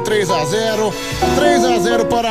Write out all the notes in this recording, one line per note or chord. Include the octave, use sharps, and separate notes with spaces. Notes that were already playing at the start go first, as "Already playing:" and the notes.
Already playing: C#2 B2 F#3 B3 A#4 A#5
B4 B5
F#2 F3 B3 F#4 F#5
F4 F5
F4 F5
C#4 C#5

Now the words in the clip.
3 a 0 3 a 0 para